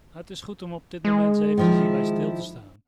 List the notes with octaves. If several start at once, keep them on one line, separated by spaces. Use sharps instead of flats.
G#3
D#3 F3 E4